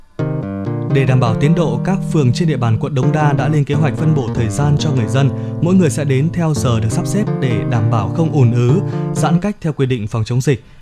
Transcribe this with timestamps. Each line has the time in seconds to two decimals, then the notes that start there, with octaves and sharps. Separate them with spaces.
0.19 C3 D#3
0.43 G2
0.66 A#2 D3
0.90 C3 D#3
1.08 D3 F3
1.26 D3 F3
1.44 D#3 G3
3.03 D3 F3
3.20 C3 D#3
3.37 A#2 D3
3.73 A2 C3
3.97 G2 A#2
4.21 A2
4.28 A#2
4.35 F2 A2
4.44 G2
4.61 F2 A2
4.79 G2 A#2
4.97 A2 C3
6.56 F2 A2
6.91 C3 D#3
7.27 D3 F3
7.50 C3 D#3
7.74 A#2 D3
8.69 A#2 D3
8.92 D3 F3
9.16 D3 F3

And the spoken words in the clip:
Để đảm bảo tiến độ, các phường trên địa bàn quận Đống Đa đã lên kế hoạch phân bổ thời gian cho người dân. Mỗi người sẽ đến theo giờ được sắp xếp để đảm bảo không ùn ứ, giãn cách theo quy định phòng chống dịch.